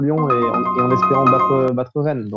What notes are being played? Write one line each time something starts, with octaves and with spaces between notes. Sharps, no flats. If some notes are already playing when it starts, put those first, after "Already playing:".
B3 C6
D#6
C6
F#2 D#6
C6
D#6
F#2 C6
D#6
C6
F#3 D#6
C6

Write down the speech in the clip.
Lyon et en, et en espérant battre, battre Rennes.